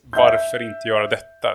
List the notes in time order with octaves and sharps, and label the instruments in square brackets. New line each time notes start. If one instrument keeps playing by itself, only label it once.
[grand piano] E5 G6